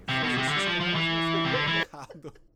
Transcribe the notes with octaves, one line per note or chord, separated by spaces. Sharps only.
C3
B2
C3
D3
G3
F3
F3
E3
C3
D3
E3